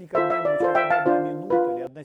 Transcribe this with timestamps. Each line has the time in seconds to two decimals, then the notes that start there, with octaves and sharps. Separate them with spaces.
0.15 F4 A4 C5 E5
0.30 E5
0.45 D5
0.60 F4 A4 C5
0.75 E5 G5
0.90 F5 A5
1.06 D4 F4 C5
1.50 F4 B4